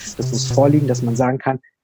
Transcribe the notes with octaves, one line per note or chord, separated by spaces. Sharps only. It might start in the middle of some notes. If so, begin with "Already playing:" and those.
C3
B2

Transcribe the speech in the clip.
Das muss vorliegen, dass man sagen kann,